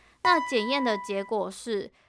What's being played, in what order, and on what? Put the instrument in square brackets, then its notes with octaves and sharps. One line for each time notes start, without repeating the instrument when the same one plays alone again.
[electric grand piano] B5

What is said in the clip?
那检验的结果是。